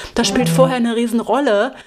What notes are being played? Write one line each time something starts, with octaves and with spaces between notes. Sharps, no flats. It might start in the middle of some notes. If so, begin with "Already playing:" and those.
G3
C4
E3